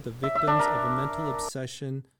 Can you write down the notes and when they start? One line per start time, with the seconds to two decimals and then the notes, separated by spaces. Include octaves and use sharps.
0.23 E5
0.35 E5
0.47 D4
0.59 A#4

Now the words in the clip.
the victims of a mental obsession